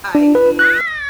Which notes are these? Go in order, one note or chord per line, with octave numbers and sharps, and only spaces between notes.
D4
B4
F#6